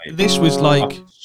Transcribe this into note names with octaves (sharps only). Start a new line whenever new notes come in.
C#3 F#3 D7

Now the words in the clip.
mate. This was like